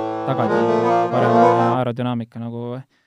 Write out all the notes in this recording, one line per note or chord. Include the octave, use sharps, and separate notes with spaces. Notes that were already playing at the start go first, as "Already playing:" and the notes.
Already playing: A2 E3 A3
A#2 F3 G#3
A3
B3
A#3
A#2 F3 A#3
G#3
A3
A#3
B3
C4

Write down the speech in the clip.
tagatiib või, või parem aerodünaamika, nagu,